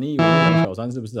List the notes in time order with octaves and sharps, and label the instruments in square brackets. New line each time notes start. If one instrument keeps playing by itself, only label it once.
[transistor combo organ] E3